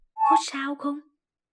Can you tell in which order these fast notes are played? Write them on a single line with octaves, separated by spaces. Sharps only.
A5 G#5 C#6